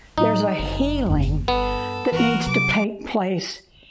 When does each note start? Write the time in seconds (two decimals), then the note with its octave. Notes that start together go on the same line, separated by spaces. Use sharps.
0.18 A2 F#3 D#4
0.59 G1 F#2 D3
1.06 F#1 E2
1.48 G2 B3 A4
2.12 G1 E3 F#4 A#4
2.47 C3 F#3 D6